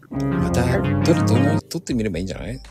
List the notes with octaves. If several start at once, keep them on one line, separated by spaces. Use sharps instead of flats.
C2 C#3
C3 F3
C2 F2
C3 F3
G2 C#3
F3 A#3 D#4
G#2 C#3
F3 A#3 D#4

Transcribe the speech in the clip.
また、取り、取り直し、取ってみればいいんじゃない？